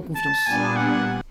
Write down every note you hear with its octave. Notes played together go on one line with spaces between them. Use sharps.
A5
A#2 G3 B3 D4 G#5
F#5